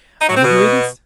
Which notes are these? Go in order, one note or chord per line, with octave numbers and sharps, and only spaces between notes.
D#4
F#3
C4
B2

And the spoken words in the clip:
Um, did you read this?